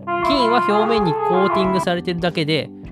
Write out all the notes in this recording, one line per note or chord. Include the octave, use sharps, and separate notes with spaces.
F4
E4
F4
G#4
F4
G#4
A4
G#4
F4
E4